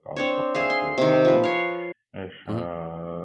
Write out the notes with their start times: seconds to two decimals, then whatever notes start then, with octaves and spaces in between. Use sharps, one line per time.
0.16 C4 D4 C#5
0.55 G#4 E5 F5
0.70 C6
0.98 C3 D#3
1.25 F3 B4
1.43 C#5 F5